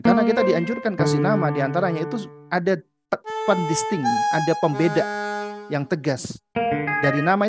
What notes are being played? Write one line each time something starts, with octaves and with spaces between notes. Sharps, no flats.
A#3
C5
D3
A4
G#5
G#3
A#3
D3
G#4
D#5
D#5